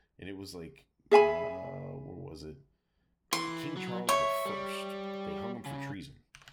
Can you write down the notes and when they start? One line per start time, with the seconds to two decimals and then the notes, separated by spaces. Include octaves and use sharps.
1.11 G#4 E5 G#5 B5
3.33 E3 C6
3.76 F#3
4.09 C#5 E5
4.46 G3
5.66 C#3